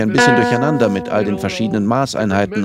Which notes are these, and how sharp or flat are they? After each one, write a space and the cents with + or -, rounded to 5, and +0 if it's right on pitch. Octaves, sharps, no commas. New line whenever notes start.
B3 -35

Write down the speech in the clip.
ein bisschen durcheinander mit all den verschiedenen Maßeinheiten